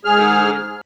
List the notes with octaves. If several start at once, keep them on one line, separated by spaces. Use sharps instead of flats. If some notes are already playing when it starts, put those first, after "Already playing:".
G#2 G#4 F6